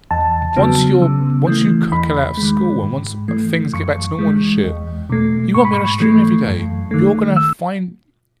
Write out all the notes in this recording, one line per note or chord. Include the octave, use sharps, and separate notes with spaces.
E2 A5
C#3 F#3 B3
C#3
E3 A3
E2 B5
G#3
D#3
G#2
E3 A3
F#2 C#6
E3 G#3
E2
B2 A3
G#2 C#6
B5
C#6
E3 A3
F#2
D#3 A3
E6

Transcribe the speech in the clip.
once you're once you cut out of school and once things get back to normal and shit, you won't be able to stream every day. You're gonna find